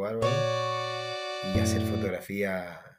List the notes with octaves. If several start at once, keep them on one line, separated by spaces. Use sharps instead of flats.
A#2 F#4 C#5 D5
F#2 A2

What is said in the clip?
bárbaro, y hacer fotografía